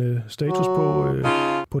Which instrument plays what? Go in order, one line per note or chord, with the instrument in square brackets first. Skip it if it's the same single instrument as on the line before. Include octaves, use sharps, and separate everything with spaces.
[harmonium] F#3 F#4
[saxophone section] C#3 D#4 F4 [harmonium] A5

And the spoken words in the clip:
øh, status på, øh, på